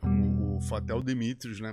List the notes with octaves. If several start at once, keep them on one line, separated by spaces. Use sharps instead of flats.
E2 B2 G3